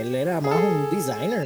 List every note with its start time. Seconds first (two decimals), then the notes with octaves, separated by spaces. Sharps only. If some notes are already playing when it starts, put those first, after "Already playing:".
Already playing: G4
0.44 G#4
0.51 A4
0.57 G#4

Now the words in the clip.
Él era más un designer.